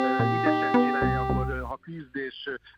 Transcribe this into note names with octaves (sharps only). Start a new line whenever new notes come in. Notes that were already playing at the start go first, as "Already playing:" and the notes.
Already playing: C4 G4
A#2
D#4
B3
C2
C2